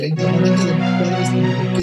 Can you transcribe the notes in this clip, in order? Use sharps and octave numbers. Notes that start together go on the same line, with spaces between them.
B2 F#3 C#5
C#5
F5
F#5
A#5